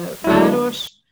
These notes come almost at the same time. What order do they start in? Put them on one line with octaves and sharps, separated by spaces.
E4 F#3 D4 D3 G#3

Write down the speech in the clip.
város,